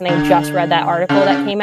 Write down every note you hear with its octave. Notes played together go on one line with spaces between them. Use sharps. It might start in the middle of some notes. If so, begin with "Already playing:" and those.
D3
C#3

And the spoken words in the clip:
and I just read that article that came